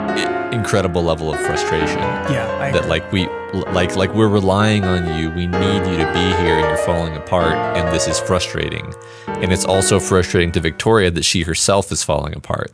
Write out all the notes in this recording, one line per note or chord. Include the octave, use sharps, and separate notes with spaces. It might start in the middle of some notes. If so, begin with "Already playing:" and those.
Already playing: G#2 F3 G#3 C#4 E4
F#4
F4
F#4
G4
G#4
A4
F2 D3 G3 A4
B4
C#5
C5
C5
A#4
B2 G#3 B3 D#4 G#4
G4
F#4
G4
F2 C#3 F3 A#3 G#4
G4
G#4
A4
A#4
D5
D#5
A2 F3 A#3 D4 F5
F5
E5
D#5
C#5
C5
G2 D#3 G3 A4
F#4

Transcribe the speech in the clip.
incredible level of frustration. Yeah, I that agree. like we like like we're relying on you. We need you to be here, and you're falling apart, and this is frustrating. And it's also frustrating to Victoria that she herself is falling apart.